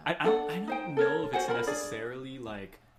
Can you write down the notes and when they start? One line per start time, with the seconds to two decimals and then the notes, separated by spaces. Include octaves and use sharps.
0.24 D4 A4 D5 F#5
0.67 D#4 C5 G5
0.97 A4 A#4 C#5
1.33 F#4 C5 F#5 G#5
1.48 F4 A4 A#4 B5
1.67 D4 G#4 D5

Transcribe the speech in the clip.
I, I don't I don't know if it's necessarily like